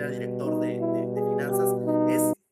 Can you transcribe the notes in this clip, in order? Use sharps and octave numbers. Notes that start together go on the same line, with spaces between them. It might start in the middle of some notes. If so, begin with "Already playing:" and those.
Already playing: B2 G3
D#4
E4
G#4
G4
D#4